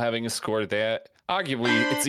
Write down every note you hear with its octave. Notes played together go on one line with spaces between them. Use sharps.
D4 C5 B5 C6 G6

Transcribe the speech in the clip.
having a score there. Arguably, it's